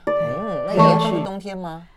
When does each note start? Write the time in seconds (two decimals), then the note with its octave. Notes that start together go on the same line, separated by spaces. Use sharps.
0.07 D5
0.77 E3 A3 C6 C#6